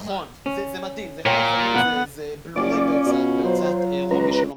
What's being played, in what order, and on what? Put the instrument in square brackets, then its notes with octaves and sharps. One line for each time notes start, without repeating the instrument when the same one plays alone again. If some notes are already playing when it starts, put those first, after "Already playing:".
[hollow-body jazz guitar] C#4
[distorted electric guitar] A#2 [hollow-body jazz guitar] C#5 G5
[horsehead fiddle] B3 F#5
[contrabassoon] F#1 [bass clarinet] C#4 [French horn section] F4 [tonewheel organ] D5 D6
[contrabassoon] B2
[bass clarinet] F#3 [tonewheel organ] C5
[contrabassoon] C#2 [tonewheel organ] B4 A#5